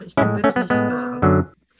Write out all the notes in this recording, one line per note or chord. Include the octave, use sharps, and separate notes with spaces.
A2 G#3 C#4 E4
A3 C#4
B3
A2 G#3 B3
F#2 D3 F#3